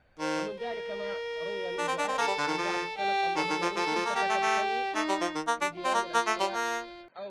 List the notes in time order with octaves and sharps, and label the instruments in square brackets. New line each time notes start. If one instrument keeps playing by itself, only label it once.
[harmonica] D#3 [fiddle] C5
[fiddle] A#4
[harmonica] D4
C4
D4
C4
[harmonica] A#3 [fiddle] A4
[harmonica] G3
D3
D#3
F3
[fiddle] G4
[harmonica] D#3 [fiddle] A4
[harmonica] D#3
F3
[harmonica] F3 [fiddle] A4
[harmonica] D#3
F3
A#3
[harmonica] A#3 [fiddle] G4
[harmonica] A3
A3
[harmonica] A3 [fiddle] D#4
[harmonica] G3
F3
D#3
A#3
D4
[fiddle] F4
[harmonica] C4
A#3
A#3
A3
G3
A#3